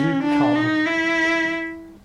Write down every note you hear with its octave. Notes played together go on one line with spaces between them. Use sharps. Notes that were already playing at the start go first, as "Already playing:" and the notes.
Already playing: C#4
D4
D#4
E4